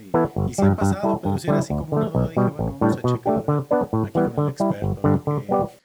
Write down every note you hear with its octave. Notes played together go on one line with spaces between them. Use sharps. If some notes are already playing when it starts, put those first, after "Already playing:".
E3 B3 E4 A4
G1
G2 G3
G2
G3 E4 A4
G2
D3 G3 E4
D2
D3 A3
B1
B2 G3
A1
A2 G3 D4
B2
A3 D4 G4
D3
B3 D4 B4 D5
A2
E3 G3 B3
D3
G3 E4
G1
G2 D3
D3
G3 B3 G4 D5